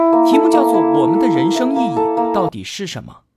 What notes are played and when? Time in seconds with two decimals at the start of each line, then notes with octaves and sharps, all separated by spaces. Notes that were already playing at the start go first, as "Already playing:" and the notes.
Already playing: E4
0.13 A#3
0.33 A4
0.53 A#3
0.74 E4
0.94 A#3
1.14 A4
1.35 A#3
1.55 E4
1.76 A#3
1.96 A4
2.17 A#3